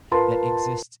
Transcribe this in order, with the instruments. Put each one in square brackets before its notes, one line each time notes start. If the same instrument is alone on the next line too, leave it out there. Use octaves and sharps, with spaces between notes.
[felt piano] F4 A#4 B4 A5 C6